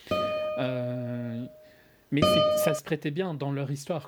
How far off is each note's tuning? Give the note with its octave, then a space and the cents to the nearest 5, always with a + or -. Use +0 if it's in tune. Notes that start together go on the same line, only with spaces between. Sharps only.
D#5 -20
D#5 -30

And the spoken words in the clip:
Euh, mais c'est- ça se prêtait bien dans leur histoire.